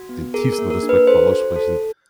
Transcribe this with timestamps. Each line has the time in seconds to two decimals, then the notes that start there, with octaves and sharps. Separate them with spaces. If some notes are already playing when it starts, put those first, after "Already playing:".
Already playing: F#4
0.09 B3
0.34 G#4 A#4
0.53 A#4
0.58 A#3
0.70 A#4
0.83 D4
0.89 B4
1.07 A4 C5
1.32 F#4
1.56 A4